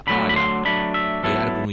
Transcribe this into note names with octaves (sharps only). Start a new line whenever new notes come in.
D3 F#3 A3 B5
B5
C6
F#3 A3 D4 B5
E5
F#3 B3 E4 A4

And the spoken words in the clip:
ala. Eğer bunu